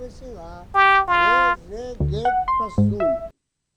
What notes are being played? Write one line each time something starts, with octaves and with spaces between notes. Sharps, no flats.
G4
F4
D2
F#5
C6
G#2
E5